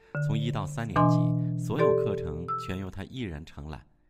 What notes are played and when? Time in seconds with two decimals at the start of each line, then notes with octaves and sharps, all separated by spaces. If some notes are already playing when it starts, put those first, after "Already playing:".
0.15 D3
0.96 B2 E3 D4 D#5 G#5 C6
1.79 G4 A4 D5 C6
2.48 E6